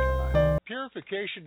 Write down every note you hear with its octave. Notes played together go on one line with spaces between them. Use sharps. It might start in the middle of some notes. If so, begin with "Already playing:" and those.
Already playing: C2 C5
D#3 D5